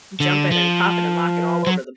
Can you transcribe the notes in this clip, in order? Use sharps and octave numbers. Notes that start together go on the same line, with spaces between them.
D3
F3
F#3